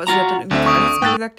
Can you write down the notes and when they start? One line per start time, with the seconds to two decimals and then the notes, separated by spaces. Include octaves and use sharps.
0.07 F4 F#4 A#5
0.51 D2 D3 C4 E5
0.66 C#6 D#6 D7
1.02 G#2 A4 G5 F#6 A6